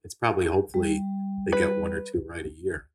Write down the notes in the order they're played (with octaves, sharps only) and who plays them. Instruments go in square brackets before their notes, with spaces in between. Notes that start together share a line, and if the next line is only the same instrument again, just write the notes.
[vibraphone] G3
[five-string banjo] B4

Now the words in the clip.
It's probably hopefully they get one or two right a year.